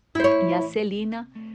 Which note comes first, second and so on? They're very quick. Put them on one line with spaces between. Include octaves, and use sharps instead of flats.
E4 C5 C#5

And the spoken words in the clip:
E a Celina